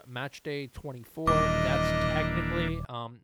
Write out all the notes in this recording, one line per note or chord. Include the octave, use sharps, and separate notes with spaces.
D#1 E3 A#3 D4 D#5 D6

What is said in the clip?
match day 24. That's technically um,